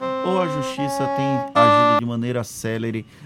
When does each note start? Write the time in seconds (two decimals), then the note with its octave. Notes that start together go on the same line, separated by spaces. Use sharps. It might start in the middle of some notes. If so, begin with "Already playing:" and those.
0.01 C4
0.78 C#4
1.56 D4